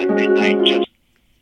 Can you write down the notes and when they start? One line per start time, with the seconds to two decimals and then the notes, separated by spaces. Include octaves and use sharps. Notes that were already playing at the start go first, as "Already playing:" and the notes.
Already playing: C#4 F#4
0.09 G#3
0.25 F#4
0.42 G#3
0.59 F4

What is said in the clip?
at midnight and just